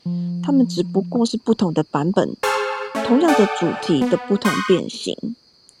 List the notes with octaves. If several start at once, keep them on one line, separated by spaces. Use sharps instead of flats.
F3
G#4 C5 A5 C#6 E6 F6
A3 C#4
A4 D5 F#5 G5 A5 D#6
B3
C6 C#6 D#6 F#6 G6 A#6